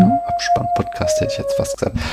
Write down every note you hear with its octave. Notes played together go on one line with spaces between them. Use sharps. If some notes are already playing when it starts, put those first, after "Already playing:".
Already playing: F5
D#5
C#5
C#5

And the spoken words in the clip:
Genau, Abspann-Podcast hätte ich jetzt fast gesagt.